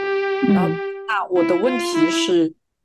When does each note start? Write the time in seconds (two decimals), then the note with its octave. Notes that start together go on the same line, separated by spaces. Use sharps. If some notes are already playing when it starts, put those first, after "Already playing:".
Already playing: G4
1.36 E4
1.65 F4
1.94 E4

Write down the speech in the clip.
然后那我的问题是。